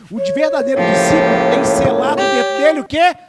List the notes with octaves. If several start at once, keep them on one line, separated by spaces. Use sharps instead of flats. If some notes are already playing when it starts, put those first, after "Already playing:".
C#5
C#2 A2 F3 A#3 G4
G4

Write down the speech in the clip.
O verdadeiro discípulo tem selado dentro dele o quê?